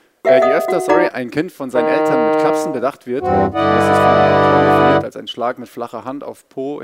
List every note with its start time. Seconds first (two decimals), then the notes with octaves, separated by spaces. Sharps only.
0.25 G4 A#4 E5 F#5 G5
0.42 G#4 D#5 F#5 D#6
0.68 F#4 F#5
0.89 D#4 F#4 D5 F#5 A#5 D6
1.75 D#3
3.20 E2 G2 C4 F#4
3.54 G2 D3 E4 D5 D#5 F#5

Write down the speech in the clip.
äh, je öfter sorry, ein Kind von seinen Eltern mit Klapsen bedacht wird, und das ist von den Autoren definiert als ein Schlag mit flacher Hand auf Po,